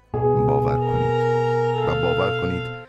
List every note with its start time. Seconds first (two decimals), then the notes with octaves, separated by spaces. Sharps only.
0.14 B2 G#4
0.84 A#4 A#5
1.78 A4 F5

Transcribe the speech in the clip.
باور کنید. و باور کنید